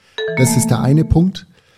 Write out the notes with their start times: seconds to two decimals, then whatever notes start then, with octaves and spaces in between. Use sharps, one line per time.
0.18 A4
0.28 E3
0.37 A#3
0.47 A3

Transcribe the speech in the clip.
Das ist der eine Punkt.